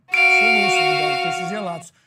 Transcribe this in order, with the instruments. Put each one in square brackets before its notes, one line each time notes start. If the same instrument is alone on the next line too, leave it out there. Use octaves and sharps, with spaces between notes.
[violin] F#4 [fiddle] F5 [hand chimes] D7